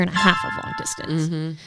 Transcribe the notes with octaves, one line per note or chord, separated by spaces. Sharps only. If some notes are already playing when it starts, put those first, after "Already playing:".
A5 C6 E6 F6 G#6 A6